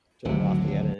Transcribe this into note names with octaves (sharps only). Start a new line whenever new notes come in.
G#1 D2 C3 F#3